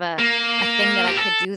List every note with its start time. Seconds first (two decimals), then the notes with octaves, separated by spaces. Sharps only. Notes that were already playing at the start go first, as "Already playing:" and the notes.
0.18 A#3
1.07 G4
1.17 A4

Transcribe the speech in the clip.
a, a thing that I could do